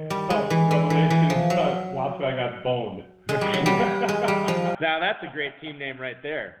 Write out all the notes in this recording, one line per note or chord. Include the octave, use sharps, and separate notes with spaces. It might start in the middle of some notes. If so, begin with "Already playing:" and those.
Already playing: D#3
G3
G#3
E3
E3
E3
E3
F3
F#3
G#3
G3
F#3
G3
G#3
G3
F3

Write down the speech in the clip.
uh, Revelations, uh, Wasp guy got boned. now that's a great team name right there.